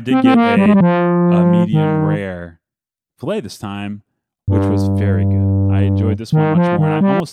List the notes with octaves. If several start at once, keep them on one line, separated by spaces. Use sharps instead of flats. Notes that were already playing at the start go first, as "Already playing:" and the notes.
C4
C4
A#3
G3
G#3
G3
F3
D#3
G2
D#3
F3
D#3
G3